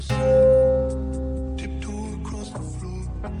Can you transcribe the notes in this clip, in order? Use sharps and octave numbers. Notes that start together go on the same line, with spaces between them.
C3 G#3 C4